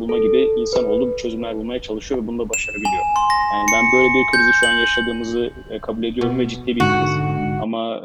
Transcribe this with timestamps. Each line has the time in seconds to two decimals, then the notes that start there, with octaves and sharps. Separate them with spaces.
0.09 A4
0.73 B4
2.54 E7
2.85 G#5
3.16 C6
3.30 A#6
3.68 C#7
4.33 G6
4.63 F#7
6.21 B2
6.80 G#2 D3 F#4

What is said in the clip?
bulma gibi insanoğlu bir çözümler bulmaya çalışıyor ve bunu da başarabiliyor. Yani ben böyle bir krizi şu an yaşadığımızı e, kabul ediyorum ve ciddi bir kriz. Ama